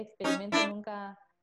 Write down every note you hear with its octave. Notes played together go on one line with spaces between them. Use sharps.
C#4 D#4
D4 E4